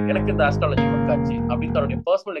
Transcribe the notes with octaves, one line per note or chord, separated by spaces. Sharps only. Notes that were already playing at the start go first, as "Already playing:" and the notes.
Already playing: G#2 G#3
G#1
G#1
C#3 A#3
E1
E1
E1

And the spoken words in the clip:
எனக்கு இந்த ஆஸ்ட்ராலஜி ஒர்க் ஆச்சு. அப்படின்னு தன்னுடைய பர்சனல்